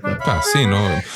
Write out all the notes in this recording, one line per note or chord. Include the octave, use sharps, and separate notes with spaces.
G3 D4
C#5 E5 F5 B5
G#4
A#3 B3 G4 B4
C5 C#5 G5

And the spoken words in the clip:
Pá? Pá, sim, não.